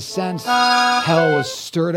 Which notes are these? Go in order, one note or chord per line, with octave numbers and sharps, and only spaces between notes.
A3
B3 D#6 F6 G#6
C5 F#5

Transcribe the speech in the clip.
sense, hell was stirred